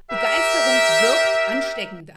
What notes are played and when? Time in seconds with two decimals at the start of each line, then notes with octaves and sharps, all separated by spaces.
0.11 G4 A#4 E5